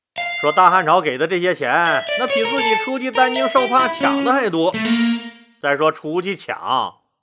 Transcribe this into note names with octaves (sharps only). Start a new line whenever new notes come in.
F5
E5
D5
C#5
A#4
A4
A#4
E5
G4
E4
C#4
A3
A#3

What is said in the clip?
说大汉朝给的这些钱，那比自己出去担惊受怕抢的还多。再说出去抢，